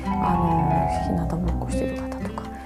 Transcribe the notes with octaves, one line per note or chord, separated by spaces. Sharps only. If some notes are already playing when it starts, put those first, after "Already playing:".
B5
E2 F#5 A5
G#5 B5
F#1
A5 C#6
F#3 G#5 B5
C#3 F#5 A5
E5 G#5
F#1
F#5
E2 D#5
C#4
B1
B1
B2
C#4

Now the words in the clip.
あの日向ぼっこしてる方とか